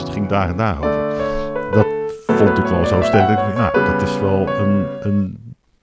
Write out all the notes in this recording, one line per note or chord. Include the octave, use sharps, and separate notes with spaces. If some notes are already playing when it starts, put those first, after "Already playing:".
Already playing: C#3 E3 B3 F#4
D3 A3 D5
C#5
B4
B4
A4
A2 F#3 B3 A4
B4
C#5
D5
E5
G5
F#5
C#5
C#5
C#3 G3 B3 B4
C#5